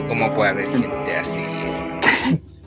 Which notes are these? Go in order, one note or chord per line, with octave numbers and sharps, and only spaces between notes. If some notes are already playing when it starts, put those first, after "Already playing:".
Already playing: D3 G#3 C4
C4 G#4 D5
D3 G#3
C4 G#4 D5
E3 G#3
C4 G#4 D5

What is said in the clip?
¿Cómo puede haber gente así, weón?